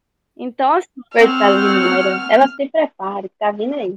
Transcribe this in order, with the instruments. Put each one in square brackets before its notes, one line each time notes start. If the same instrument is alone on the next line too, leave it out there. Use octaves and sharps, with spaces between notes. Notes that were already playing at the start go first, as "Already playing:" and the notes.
[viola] C4 [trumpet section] C#5 F#5 [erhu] F6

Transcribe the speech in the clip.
Então, assim, Coitada de Mayra. Ela se prepare, tá vindo aí.